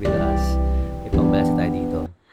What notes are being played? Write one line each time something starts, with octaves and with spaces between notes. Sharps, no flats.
C2 E3 G4 D5
C#3 E3 B3 D4 G4